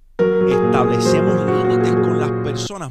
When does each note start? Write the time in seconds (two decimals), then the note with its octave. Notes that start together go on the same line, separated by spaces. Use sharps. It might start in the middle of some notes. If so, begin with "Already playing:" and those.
0.19 F#3 A#4
0.41 F#3
0.51 G#4
0.62 A#2
0.83 A#2 G#4
1.05 F#3 C5
1.27 F#3 G#4
1.48 A#2 F#4
1.64 F#4
1.70 A#2
1.80 G#4
1.92 F#3
1.97 G#4